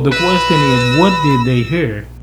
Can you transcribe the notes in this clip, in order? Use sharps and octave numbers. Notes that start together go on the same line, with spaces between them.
B4 E6 A#6